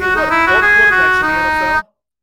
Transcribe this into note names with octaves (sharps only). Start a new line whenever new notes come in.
F#4
D#4
E4
F#4
G#4
F#4
D#4